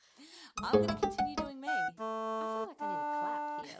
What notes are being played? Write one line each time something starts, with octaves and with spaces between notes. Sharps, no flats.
D#6
G#2
E4
G4
F#5
D#4
F#5
A3
D4